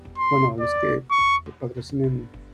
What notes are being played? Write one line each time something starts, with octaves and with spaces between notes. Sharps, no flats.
C6
D5
C#6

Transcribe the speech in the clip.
bueno a los que patrocinen